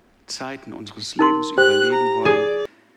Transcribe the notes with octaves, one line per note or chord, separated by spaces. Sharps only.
D#4 A#4 C6
G4 C5 F#6
A#5
G#4 D5